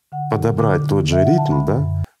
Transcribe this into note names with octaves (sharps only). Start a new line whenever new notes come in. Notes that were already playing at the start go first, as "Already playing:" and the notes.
D3 F#5
D3
D3 D6
D3
D3
E5
D3 F#5
A5
D3 B5
F#2